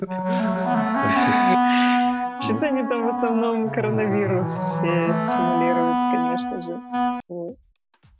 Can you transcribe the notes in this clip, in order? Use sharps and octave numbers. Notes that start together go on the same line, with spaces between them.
F#3
F#3
A3
F#3
B3
A3
C#4
B3
C#4
B3
B3
A3
C#3
B2
A2
A2
B2
E3
F#3
E3
E3
A3
B3
B3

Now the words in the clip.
так, сейчас они там в основном коронавирус все симулируют, конечно же. Вот.